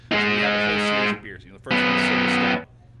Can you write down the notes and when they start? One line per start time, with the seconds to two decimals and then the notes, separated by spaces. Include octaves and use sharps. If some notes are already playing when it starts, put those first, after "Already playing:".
0.12 G#3 D#4
1.71 F#2 B3